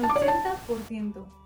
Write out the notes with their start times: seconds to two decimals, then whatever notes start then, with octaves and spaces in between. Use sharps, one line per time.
0.03 A5
0.09 D6
0.16 D5
0.22 C#5
0.28 A5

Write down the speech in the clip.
80%.